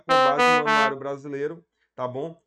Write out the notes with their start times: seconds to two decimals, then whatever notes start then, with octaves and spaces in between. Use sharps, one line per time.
0.09 C4
0.38 B3
0.66 A3